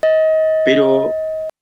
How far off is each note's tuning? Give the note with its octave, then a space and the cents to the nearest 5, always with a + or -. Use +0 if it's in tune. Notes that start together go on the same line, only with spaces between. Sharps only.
D#5 +25